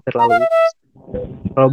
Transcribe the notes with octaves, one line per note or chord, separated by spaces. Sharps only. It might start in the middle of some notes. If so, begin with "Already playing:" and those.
A#5
F5
E5
E5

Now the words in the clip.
terlalu itu. Kalau